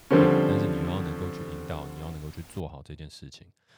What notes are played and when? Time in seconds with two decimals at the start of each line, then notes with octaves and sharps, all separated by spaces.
0.11 D3 F3 G3 C4 C#4